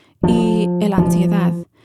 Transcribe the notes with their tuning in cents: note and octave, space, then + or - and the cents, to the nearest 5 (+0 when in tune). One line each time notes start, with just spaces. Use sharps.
F3 +20
F3 -25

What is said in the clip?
y la ansiedad.